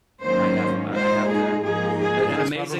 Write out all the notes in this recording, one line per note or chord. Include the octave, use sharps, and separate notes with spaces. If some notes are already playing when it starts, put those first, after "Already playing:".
G#2 D#3 F#3 A#3 C#4 C5
A#2 G#3 D#4 C5
G#4
G#2 F3 A#3 D#4 G#4
G#4